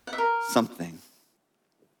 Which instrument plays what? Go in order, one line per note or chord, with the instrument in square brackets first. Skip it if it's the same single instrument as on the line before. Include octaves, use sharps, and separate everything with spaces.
[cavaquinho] F#5
E5
A#4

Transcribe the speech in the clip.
something?